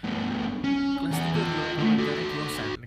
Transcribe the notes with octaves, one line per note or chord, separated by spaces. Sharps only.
G2 B2
C#4
E2 B3
F4 D#5
D3 A3
F#4 A4